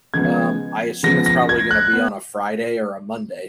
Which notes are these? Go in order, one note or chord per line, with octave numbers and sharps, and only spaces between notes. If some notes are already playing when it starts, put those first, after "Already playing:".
C#3 F3 G#3 B3 G#6
C#3 F3 G#3 B3 A#6
A#6
G#6
F#6
B3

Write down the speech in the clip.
um, I assume it's probably going to be on a Friday or a Monday.